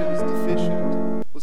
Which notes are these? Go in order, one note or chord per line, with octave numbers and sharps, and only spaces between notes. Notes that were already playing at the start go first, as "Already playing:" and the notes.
Already playing: F3 D#5
A3 C#4
F3
A3 C#4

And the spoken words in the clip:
it was deficient was